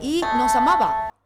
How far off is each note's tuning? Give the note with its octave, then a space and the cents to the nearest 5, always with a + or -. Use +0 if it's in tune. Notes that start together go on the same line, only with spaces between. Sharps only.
A3 +0 G#4 +0